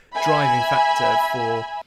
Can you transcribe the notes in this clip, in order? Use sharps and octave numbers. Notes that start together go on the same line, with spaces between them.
E5 G#5 B5